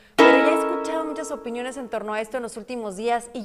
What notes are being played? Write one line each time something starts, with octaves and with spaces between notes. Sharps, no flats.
C#4 E4 A4 A#4 D#5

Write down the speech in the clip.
pero ya he escuchado muchas opiniones en torno a esto en los últimos días y